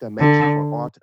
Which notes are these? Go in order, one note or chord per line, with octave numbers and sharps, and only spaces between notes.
D3